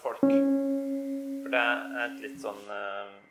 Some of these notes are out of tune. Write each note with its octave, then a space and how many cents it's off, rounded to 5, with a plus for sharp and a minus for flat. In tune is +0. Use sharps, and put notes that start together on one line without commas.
C#4 -15